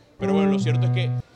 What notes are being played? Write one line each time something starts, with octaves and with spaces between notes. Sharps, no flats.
G3
B2